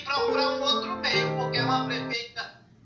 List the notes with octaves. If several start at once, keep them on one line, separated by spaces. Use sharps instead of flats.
A#4
C4 A4
A3
D#3 G4
C3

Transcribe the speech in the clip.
procurar um outro meio, porque é uma prefeita